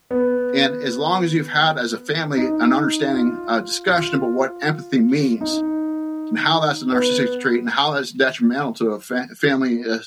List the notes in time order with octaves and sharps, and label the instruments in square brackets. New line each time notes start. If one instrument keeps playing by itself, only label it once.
[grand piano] B3
D#4
F4
F4
D#4
B3